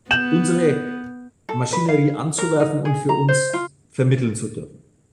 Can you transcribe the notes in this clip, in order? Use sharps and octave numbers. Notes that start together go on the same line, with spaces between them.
B3 G6 E7 F#7
A4
B4
F5
A#4
D#4
G#4
A#5
C5
F4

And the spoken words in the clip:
unsere Maschinerie anzuwerfen und für uns vermitteln zu dürfen.